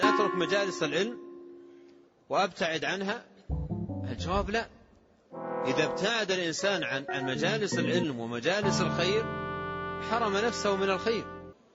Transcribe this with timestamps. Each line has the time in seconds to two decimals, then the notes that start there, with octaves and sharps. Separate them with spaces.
0.02 C#4 F4 F#4
3.49 C2 F2 D3 E3
3.69 G#2 E3 F3 G#3
3.88 G2 B3 C#4 D4
4.18 F2 F3
4.32 F1 C#2
5.33 B2 E3 F#3 G#3 C4
6.59 C#5
7.08 F#4 F5 F#5 A#5
7.35 D3 A3
7.72 B2 F#3 A#3 B3 C5 A#5
8.62 F1 D3 A3 D4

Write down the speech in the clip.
أترك مجالس العلم وأبتعد عنها؟ الجواب لا. إذا ابتعد الإنسان عن مجالس العلم ومجالس الخير حرم نفسه من الخير.